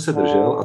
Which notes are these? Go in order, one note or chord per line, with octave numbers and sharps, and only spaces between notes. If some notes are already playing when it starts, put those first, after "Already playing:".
D3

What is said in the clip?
se držel a